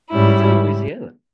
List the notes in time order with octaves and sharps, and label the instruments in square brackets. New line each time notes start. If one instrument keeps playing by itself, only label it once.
[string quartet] G#2 G3 C#4 E4